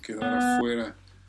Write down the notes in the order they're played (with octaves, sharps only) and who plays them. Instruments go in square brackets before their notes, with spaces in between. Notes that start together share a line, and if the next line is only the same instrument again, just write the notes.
[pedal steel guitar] B3